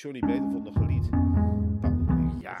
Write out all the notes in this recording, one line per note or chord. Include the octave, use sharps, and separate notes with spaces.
G#3 C#4 D4
F#1 D#2 A#2
G#1 F2 B3 C#4
E2 G#2 G#3
F1 D#2 B3
C2 E3 F#3 B3